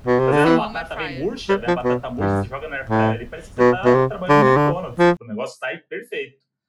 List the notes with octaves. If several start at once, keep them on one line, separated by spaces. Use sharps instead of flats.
B2
C3
D3
E3
G3
F3
B2
G2
A2
B2
B2
C3
D3
C3
D3
F3